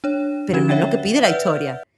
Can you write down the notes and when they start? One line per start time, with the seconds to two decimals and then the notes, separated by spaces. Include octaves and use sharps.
0.04 D4 C#5
0.53 D3 F3 C#4 F#4 G#6 E7
0.69 C#5 E5 F#5 G5
1.24 B4 D5 E5 F#5 F6 G6